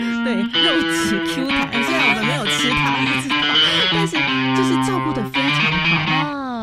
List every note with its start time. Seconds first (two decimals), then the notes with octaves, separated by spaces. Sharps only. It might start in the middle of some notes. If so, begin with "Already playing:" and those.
Already playing: A#3
0.56 E3
1.51 C#3
1.75 C#3
1.88 C3
2.00 C#3
2.23 D3
2.47 D3
2.59 D3
2.71 D3
2.83 C#3
2.95 C3
3.07 C3
3.31 D3
3.44 D3
3.55 D#3
3.67 E3
3.80 F#3
3.92 E3
4.16 C#3
4.28 C3
5.35 C#3
5.48 D3
5.59 D#3
5.72 D#3
5.84 E3
5.96 D#3
6.07 D#3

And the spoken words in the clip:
对肉质 Q 弹。虽然我们没有吃它，不知道，但是就是照顾的非常好啊。